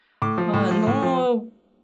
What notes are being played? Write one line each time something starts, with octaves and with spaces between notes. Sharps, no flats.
A2 D6
F3
A2
F3
A2
F3